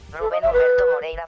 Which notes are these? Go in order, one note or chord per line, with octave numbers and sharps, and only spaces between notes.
A4
D#5
E5
B4